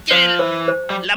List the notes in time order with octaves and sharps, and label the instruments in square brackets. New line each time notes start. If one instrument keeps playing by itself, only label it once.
[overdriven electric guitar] F3 [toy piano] C5
[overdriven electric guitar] E3 [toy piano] C5
[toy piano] C5
[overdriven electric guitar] G3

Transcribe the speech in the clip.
que la